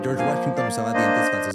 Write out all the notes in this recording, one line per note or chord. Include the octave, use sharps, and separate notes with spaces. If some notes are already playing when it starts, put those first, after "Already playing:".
Already playing: G2 F3
A#3 F5 G#5
A#3 D5 F5
D4 C5 D#5
D4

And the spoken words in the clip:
George Washington usaba dientes falsos